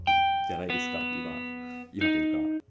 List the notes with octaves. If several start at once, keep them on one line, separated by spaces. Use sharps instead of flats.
G5
B3
D#4